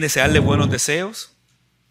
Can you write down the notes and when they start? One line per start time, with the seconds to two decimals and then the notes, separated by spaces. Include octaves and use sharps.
0.22 F#1 E2 G#2 C#3 G#3